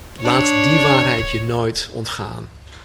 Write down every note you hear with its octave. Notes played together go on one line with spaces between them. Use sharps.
D4 C#5